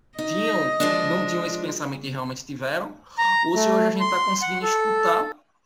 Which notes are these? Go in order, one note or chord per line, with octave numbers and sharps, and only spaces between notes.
D#4 D#5
F3 G#3 D4
A#5
A3
C6
F#5
A4